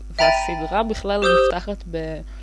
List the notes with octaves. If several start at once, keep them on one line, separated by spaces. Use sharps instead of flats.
E5 G5 A#5 B5 A6 D#7
G4 C5 D#6 E6 G6 G7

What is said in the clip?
והסדרה בכלל נפתחת